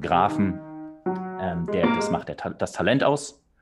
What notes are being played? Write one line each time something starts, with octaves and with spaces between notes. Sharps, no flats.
C3
D#3
F#3
G#3
A#3
G#3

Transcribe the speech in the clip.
Graphen, ähm, der, das macht der, das Talent aus.